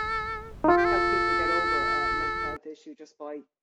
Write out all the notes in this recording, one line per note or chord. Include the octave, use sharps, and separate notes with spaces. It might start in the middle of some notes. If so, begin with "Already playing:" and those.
Already playing: A4
D#4
F4 A4
G4
A4